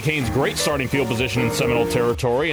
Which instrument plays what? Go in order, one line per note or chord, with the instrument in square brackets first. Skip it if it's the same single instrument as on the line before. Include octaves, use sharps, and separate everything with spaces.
[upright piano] G1 D#2
B4 D5
F#3 A#4
[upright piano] G#1 D4 C#7 [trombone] A#4
[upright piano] D3 F3